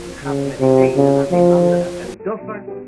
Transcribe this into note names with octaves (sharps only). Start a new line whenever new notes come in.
C#3
C3
C#3
F3